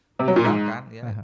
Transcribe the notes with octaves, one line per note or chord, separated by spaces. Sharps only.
C3
F#3
A#2
G#2